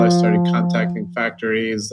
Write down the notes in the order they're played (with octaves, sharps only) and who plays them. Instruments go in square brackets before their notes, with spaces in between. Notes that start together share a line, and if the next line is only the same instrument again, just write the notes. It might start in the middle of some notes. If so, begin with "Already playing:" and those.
Already playing: [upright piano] F3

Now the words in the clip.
I started contacting factories.